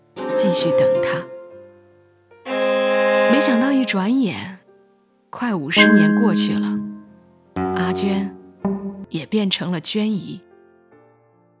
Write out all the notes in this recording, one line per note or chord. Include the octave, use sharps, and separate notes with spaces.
F#3 G#3 C4 D4
D#4 G#4 A4
C4 D4
C3 G3
F4
G#3 C4
G#3 D#4 C6 G6 G#6
F#2
G3